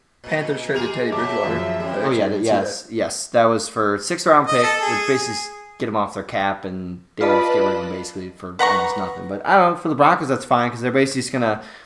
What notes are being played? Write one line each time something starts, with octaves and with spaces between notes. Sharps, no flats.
A#2
G#3 G4 G#4 A#4 F7
F#3 E5 A5 D6
F#2 F3
A#2 G3 G#3 C#4
D#5
A4
G#4
F4 B4 D5 D#5 A5 B5
B4 F#5 A#5 C#6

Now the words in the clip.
Panthers traded Teddy Bridgewater. Oh yeah, didn't that, yes, yes. That was for sixth round pick, which basically get him off their cap, and they would get rid of him basically for almost nothing. But I don't know for the Broncos, that's fine because they're basically just gonna